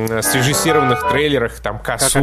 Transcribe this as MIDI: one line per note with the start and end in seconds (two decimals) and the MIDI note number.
0.24 0.46 50
0.24 0.46 52
0.24 0.46 58
0.24 0.46 62
0.24 0.46 67
0.24 0.46 68
0.52 0.62 36
0.52 0.62 43
0.52 0.62 52
0.52 0.62 55
0.52 0.62 57
0.68 0.98 69
0.68 0.98 78
0.68 0.98 87
1.03 1.15 50
1.03 1.15 55
1.03 1.15 71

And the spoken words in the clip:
срежиссированных трейлерах, там, косуль.